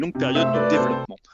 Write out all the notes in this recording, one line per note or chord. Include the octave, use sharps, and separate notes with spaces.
C3
A3 C5 E5
A3 B4 D5
C3 A4 C5